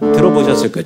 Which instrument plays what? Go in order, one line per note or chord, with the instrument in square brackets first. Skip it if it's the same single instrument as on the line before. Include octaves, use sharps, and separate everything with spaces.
[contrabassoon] D3 [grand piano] A3
[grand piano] A#4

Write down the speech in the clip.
들어보셨을 거예요.